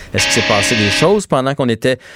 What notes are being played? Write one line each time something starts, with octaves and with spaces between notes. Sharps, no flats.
C#4 D#4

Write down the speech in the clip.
Est-ce que c'est passé des choses pendant qu'on était